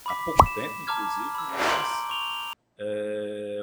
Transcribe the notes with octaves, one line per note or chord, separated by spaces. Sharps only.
B5 D6 B6
E7
A5 A#5 D6 F6 G#6
B5 E6
A#5 C6 D6 G6 D7 F#7
C#6 F7 G7